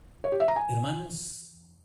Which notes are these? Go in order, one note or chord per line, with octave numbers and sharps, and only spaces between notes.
C#5
G4
E5
A#5
G#5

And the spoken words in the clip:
hermanos,